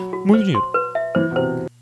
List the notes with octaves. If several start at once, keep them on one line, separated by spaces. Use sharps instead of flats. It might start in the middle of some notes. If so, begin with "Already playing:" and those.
Already playing: F#3 B5
F#4
C5
C6
B4
E5
E3 C5
B2
C3 C5